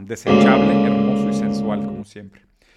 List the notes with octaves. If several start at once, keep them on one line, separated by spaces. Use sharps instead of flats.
D2 G#2 C#3 A#3